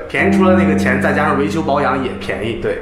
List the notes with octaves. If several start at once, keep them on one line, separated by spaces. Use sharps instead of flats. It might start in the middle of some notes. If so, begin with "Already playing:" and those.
F#2 G3 E4 F5